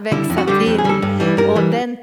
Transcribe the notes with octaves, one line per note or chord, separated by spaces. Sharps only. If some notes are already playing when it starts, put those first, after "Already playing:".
D3 G3 E4
F2
F#4
D3 G3 G4
F2
G#4
D3 G3 A4
G2
E3 G3
G2 A#4
E3 G3